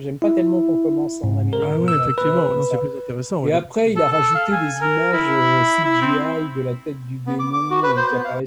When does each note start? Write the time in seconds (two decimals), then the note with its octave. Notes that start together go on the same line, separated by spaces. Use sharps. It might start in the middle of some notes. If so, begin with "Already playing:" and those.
0.22 E4
1.24 G#2
1.53 A#4
1.88 E6
2.18 B4
3.97 A4
4.12 A4
4.35 F5
4.52 G#5
4.81 A#4
5.13 E4
5.85 E4
6.02 C4
7.26 B3
7.39 D6
7.53 D6
7.70 F#4
7.83 B4
7.97 C5
8.11 B3
8.25 F5